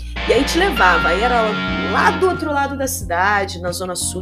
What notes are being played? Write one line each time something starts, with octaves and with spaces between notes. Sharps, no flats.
G2 F3
F#2 F#3 F6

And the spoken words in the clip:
E aí te levava, aí era lá do outro lado da cidade, na zona sul